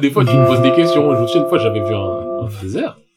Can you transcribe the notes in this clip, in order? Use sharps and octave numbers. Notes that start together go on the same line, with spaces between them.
F4 C5 E5 D6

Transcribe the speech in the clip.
Des fois, tu te poses des questions. Je me souviens, une fois, j'avais vu un, un freezer.